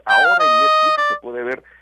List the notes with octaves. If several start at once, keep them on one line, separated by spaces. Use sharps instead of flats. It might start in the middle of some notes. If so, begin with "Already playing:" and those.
G5
F5
D#5
D5